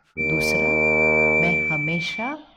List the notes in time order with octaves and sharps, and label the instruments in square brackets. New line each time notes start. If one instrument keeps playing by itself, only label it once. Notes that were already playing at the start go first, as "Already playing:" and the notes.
[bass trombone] D#2 [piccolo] D7